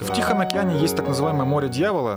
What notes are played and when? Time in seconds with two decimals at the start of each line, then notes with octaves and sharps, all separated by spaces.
0.02 F#3
0.10 F#5
0.19 D#5
0.27 F#3 F#5
0.53 F#2 C#5
0.73 A#4
0.79 F#2 G#4
1.04 F#2 C#5
1.22 F#5